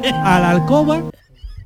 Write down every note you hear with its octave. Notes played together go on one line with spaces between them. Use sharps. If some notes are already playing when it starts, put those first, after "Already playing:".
Already playing: A#3 C4
D#3
A#3
D#3
A#3